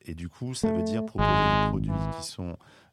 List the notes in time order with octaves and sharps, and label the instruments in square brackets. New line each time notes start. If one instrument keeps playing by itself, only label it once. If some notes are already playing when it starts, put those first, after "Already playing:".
[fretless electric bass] A3
[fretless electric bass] G#1 [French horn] G#3
[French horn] E3